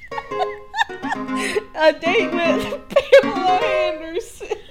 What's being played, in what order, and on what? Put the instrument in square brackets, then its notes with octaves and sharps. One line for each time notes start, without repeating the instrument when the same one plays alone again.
[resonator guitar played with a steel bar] A#4 C#5
G#4 C5
F#4 A#4
A#3 C#4
G#3 C4
G#3 C4
A#3 C#4
C4 D#4
A#3 C#4
G#3 C4
A#3 C#4
C#4 F4
G#4 C5
C5 D#5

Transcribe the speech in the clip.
A date with Pamela Anderson.